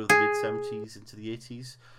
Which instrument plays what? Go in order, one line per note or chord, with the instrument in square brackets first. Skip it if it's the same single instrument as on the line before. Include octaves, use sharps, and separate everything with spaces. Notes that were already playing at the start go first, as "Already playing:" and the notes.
[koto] G#4